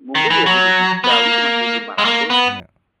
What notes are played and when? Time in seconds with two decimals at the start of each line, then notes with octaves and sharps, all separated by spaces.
0.15 D#3
0.30 E3
0.46 F#3
1.04 B3
1.10 A#3
1.98 G#3
2.05 A#3
2.30 B3